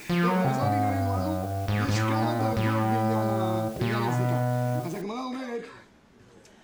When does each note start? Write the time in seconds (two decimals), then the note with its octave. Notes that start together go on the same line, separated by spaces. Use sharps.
0.10 F3
0.27 F#3
0.44 C3
0.62 G#2
0.89 G2
1.15 F#2
1.42 G2
1.68 G#2
1.89 G#2
1.95 A2
2.22 A#2
2.39 A2
2.57 A2
3.81 A#2
4.08 B2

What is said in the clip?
טוב, נחזור לענייננו אנו. יש כמה דרגות בעניין, הצדקה. אז הגמרא אומרת,